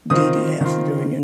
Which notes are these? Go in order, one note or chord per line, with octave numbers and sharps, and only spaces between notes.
D#3 C4 F4 D#6
D#3 C4 F4